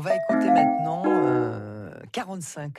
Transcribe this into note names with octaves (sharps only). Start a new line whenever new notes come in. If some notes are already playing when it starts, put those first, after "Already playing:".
E5
A3 C4 D#4 E5
F5
G5
D#4 F#4 B4